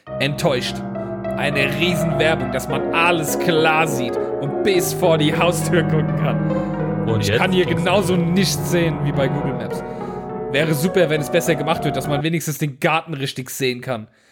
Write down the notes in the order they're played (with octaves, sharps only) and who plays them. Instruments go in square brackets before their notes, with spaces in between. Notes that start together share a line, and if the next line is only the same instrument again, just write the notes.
[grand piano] C2 [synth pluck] D#5
[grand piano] A#2 G3
[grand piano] C2 [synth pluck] F5
[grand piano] A#2 G3 [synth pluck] E5
[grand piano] C2 [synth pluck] E5
[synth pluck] D5
[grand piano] A#2 G3 [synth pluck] D#5
[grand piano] C2 [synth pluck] E5
[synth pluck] D#5
E5
[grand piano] A#2 G3 [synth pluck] F5
[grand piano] B2 [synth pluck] E5
[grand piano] G#3 C#4 F4 [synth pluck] A#4
[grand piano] B2 [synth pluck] E5
[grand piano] G#3 C#4 F4 [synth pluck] B4
[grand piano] B2 [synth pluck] A#4
[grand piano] G#3 C#4 F4 [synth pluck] A#4
[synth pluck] G#4
[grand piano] B2 [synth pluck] A4
[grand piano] G#3 C#4 F4 [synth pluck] F#4
[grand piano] G#1 [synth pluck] G4
[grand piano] G#2 E3 G3 A#3 [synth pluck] A4
[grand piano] G#1 [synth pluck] B4
[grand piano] G#2 E3 G3 A#3 [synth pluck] C#5
[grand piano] G#1 [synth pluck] C#5
[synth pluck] D5
[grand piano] G#2 E3 G3 A#3 [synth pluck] C#5
[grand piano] G#1 [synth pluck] C5
[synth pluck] A#4
[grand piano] G#2 E3 G3 A#3 [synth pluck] B4
[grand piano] G1 [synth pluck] B4
[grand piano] F2 C#3 F#3 [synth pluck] A#4
[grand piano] G1 [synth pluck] B4
[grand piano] F2 C#3 F#3 [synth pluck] B4
[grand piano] G1
F2 C#3 F#3
G1
F2 C#3 F#3
[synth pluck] B4
[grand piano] B2 [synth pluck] A#4
[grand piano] F#3 A3 [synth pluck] A#4
[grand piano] B2 [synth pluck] G#4
[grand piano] F#3 A3 [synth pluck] A4
[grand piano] B2 [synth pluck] B4
[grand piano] A3 [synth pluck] C#5
[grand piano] F#3
[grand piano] B2 [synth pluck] D5
[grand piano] F#3 A3 [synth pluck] E5
[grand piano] E1 [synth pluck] F5
[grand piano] B2 [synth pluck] F#5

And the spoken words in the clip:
Enttäuscht. Eine Riesenwerbung, dass man alles klar sieht und bis vor die Haustür gucken kann. Und Ich kann hier genauso nichts sehen wie bei Google Maps. Wäre super, wenn es besser gemacht wird, dass man wenigstens den Garten richtig sehen kann.